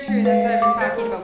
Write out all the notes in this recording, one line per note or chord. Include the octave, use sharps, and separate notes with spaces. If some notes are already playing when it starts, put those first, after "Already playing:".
G#3
B4 F5
D6
C5 A6
A#4